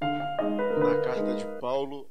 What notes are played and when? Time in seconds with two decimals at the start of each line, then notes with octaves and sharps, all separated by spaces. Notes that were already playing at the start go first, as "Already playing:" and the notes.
0.01 D3 F5
0.20 F5
0.39 G#3 D#4 D#5
0.59 B4
0.70 A#4
0.76 D3 B4
1.15 G#3 D#4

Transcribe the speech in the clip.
na carta de Paulo